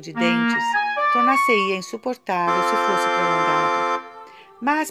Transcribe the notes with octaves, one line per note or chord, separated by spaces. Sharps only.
A#3
A#5
G#5
D5
C#6
C4 F4 A4 C6 D6 G6